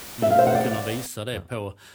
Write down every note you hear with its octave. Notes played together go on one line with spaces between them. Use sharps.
E5
F5
C5
F#5
D5